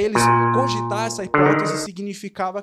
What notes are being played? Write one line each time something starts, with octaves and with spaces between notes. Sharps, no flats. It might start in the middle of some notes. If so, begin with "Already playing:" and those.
A#2
D3
D#3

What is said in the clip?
eles cogitar essa hipótese significava